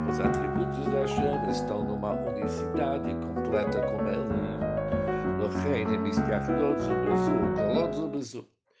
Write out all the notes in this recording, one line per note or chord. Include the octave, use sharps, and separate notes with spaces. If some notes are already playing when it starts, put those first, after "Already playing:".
Already playing: D#2
F#4
C#2 F#4
C#2
G#3 F#4
G#4
G#5
G#1 F#5
G#5
B3
C#2
B3 E5
C#5
E2 A4
A4
B3 E4
E2
B3 F#4
G#4
C#5
C#2 B4
D#5
C#5
A3 C#5
G#1
G#1 D#5
C#5
G#1 C#5
F#4
F#2
F#2
A3
C#2
B3 E4
E4
B1
F#4
G#4
F#3 F#4
E4
G#1 F#4
D#5
G#3 E5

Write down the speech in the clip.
os atributos da Hashem, estão numa unicidade completa com ele, lochein emistiachdot zubezu, kolot zubezu.